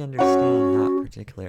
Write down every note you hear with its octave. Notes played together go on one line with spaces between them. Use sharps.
C#4 F#4 C#5 F#5